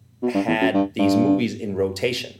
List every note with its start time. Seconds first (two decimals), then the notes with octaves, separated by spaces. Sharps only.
0.23 B2
0.35 G2
0.48 E2
0.61 F#2
0.74 G2
0.99 G2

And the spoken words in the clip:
had these movies in rotation.